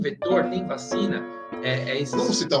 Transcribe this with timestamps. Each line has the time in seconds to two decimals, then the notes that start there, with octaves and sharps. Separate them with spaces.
0.22 D5
0.30 B3 F4 A4 F5
0.91 B3 F4 A4 C#5
1.52 B3 F4 A4
2.13 B3 F4 A4 B4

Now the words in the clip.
vetor, tem vacina? É, é esses... Vamos citar